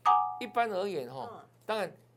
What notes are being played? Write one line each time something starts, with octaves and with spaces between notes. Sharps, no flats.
F#5 G#5 A#5 D6 D#6